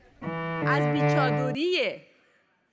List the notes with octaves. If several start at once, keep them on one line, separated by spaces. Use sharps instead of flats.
E3
D3
D3